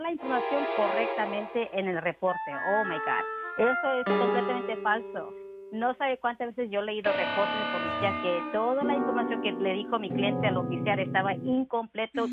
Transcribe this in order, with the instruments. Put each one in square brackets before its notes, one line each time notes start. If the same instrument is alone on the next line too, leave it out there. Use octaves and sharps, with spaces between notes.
[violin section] E4 F4 G4 G#4 A#4 C#5
[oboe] A5
C#4
A4
F4
F5
[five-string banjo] G3 G#4
[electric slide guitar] D#4 D5
[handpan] A#3 B3 D4 F#4 G4 A#4
C3 F3 B3 C#4 G#4
A#2 C#3 E3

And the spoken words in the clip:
la información correctamente en el reporte. Oh, my God. Eso es completamente falso. No sabe cuántas veces yo he leído reportes de policía que toda la información que le dijo mi cliente al oficial estaba incompleto,